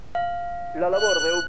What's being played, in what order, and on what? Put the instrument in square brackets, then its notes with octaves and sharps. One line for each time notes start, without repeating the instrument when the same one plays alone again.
[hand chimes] F5
[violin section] F#6